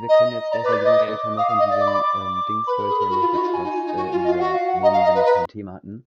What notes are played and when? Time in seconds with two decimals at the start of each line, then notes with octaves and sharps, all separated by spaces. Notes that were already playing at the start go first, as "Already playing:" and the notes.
Already playing: A#5
0.09 D#5
0.51 D5 A#5
0.63 B4 D6
0.73 D5
0.80 D#5 D6
0.94 D6
1.33 D6
1.37 F5 D#6
1.48 F5
1.59 D#5
1.70 D5
1.81 D6
1.88 B5
1.95 D6
2.67 B4 B5
2.78 A#4
2.89 G#4
2.99 A#4
3.10 F#4
3.20 F4
3.32 D#4
3.37 F#4
3.42 F4
3.53 F#4 G#5
3.64 D#4
3.75 F4
3.85 D#4
3.96 F#4
4.11 F4
4.25 F4 D#5
4.32 F5
4.39 F#4 F#5
4.54 F5
4.68 F#5
4.83 D#5 A#5
4.93 F5
5.04 D#5
5.15 B4
5.25 B4